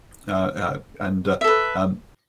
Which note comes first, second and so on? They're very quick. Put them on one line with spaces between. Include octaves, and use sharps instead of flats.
E5 A4 B4